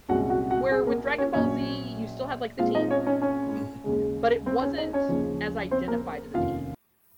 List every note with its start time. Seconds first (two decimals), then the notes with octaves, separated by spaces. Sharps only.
0.09 C2 A#2 G#3 C#4 F#4 F#5
0.30 F#4 F#5
0.50 F#4 F#5
0.71 G#4
0.87 A#3 A#4
1.18 C#4 C#5
1.33 A#1 A#2 F#3 C#4 C#5
2.59 A#2 G#3 C4 F4 F5
2.75 D#4 D#5
2.91 C#4 C#5
3.07 C#4 C#5
3.22 C#4 C#5
3.84 D#2 C#3 G#3
4.46 C4 C5
4.62 C#4 C#5
4.78 D#4 D#5
4.93 C#4 C#5
5.09 D#2 C#3 F3
5.71 C4 C5
5.88 A#3 A#4
6.34 F1 D#2 D#3 A#3 C#4 F4 F5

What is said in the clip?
where with dragon ball z you still had like the team Mhm. but it wasn't as identified as a team